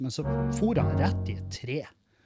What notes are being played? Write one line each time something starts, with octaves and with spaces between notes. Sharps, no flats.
C#2 C#3 F#3 A#3
F#1 F#2 D#3